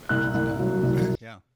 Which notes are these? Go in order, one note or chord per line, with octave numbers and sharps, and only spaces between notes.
C2 F#6
C2
F#3
C2